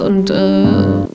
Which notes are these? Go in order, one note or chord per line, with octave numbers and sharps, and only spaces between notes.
G3
D4
G2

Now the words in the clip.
und äh,